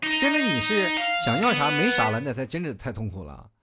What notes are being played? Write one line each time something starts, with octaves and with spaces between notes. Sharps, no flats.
D#4
F5
B3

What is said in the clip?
真的你是想要啥没啥了，那才真的太痛苦了。